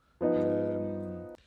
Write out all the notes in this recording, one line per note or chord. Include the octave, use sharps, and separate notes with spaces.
F3 B3 D#4